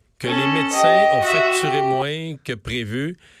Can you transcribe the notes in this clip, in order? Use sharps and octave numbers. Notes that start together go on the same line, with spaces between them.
C#4 A4
G4 D#5
F#4 E5
G4